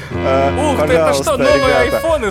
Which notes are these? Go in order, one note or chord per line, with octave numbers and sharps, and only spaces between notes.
F2
C#5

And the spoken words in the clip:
Э, Ух ты, это что, новые айфоны?